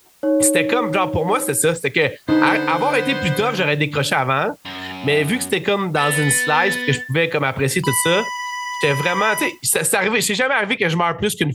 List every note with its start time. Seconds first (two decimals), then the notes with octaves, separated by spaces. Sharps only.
0.23 D#4 C#5
2.29 D3 B3 D4 D#4 A4 C5
4.65 F#2
5.97 B3 A6
7.84 B5 B6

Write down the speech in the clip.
c'était comme, genre, pour moi, c'était ça. C'était que, à- avoir été plus tough, j'aurais décroché avant. Mais vu que c'était comme dans une slice, puis que je pouvais comme apprécier tout ça, j'étais vraiment, tu sais, ça- c'est arrivé, c'est jamais arrivé que je meure plus qu'une